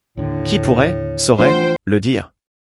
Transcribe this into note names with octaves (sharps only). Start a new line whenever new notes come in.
D#2 A2 D3
E3 A3 D4 F4 C5 F#5 G5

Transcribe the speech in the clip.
Qui pourrait, saurait, le dire?